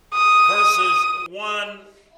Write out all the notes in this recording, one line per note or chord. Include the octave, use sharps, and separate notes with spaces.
D#6